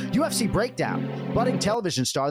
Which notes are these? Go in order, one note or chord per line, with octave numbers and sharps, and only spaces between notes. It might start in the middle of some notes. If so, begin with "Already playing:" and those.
Already playing: B2 G3 C4
C#3 F#3 A3 C4 A#4
B4
A#4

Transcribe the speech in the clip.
UFC Breakdown, budding television star.